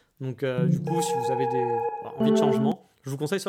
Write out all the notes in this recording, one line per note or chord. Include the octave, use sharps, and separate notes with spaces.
D3 F3
A#4 G#5
A3 G4 F#6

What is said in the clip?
Donc, euh, du coup, si vous avez des envie de changement, je vous conseille ce